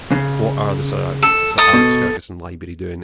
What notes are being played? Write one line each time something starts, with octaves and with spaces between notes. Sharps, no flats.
C#3
A4
A4 D#6
B2